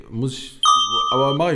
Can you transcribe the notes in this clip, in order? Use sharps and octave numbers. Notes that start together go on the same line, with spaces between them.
D6 D#6 G7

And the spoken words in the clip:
muss ich, aber mache